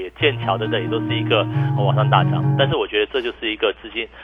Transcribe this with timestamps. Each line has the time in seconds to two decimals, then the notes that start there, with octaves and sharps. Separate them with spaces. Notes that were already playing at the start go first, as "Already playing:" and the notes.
0.20 A#2
0.42 A#3
0.65 D#4
0.87 G3
1.09 A#2
1.31 A#3
1.53 C#3
1.76 A#3
1.98 D#4
2.20 F#3
2.42 C#3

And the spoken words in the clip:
也剑桥等等，也都是一个、哦往上大涨。但是我觉得这就是一个资金